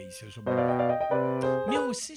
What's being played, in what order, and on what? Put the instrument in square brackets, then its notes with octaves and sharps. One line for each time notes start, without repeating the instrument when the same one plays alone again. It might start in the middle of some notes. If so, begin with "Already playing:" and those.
Already playing: [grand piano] C5
[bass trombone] B2 [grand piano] C5 D#5
[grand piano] D5 F5
D#5 G5
D5 F5
D#5 G5
D#5 G5
[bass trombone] C3 [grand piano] B4 D5
[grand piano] G#4 C5
G#4
B4